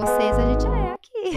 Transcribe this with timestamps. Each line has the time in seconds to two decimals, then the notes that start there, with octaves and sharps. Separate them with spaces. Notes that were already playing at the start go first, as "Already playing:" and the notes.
0.02 G#3 B3
0.32 G#1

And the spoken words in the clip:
vocês? A gente, ah, é aqui.